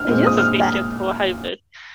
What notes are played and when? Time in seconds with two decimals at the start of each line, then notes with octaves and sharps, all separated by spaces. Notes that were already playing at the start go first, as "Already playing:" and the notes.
Already playing: F6
0.09 A#2 G#3 C4
0.26 D#6
0.38 F6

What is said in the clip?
Ja, Just så fick det. jag två härvor